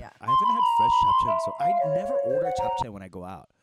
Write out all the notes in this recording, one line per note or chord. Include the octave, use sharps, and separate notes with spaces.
C6
B5
A#5
B5
C6
E5
F5
C#5
C#5
C5
F#5
A#5